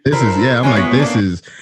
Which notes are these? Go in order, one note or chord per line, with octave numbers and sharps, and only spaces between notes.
C4 E4 A4 A#4
A4
G#3 A3 F4 C#5
B3
A#3 D4